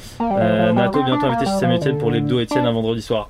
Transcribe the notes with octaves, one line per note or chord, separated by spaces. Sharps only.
A#3
G3
F3
F3
G3
C4
D4
A#3
G3
F3
D3
D4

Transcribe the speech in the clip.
Euh, Nato bientôt invité chez Samuel Etienne pour l'hebdo Etienne un vendredi soir.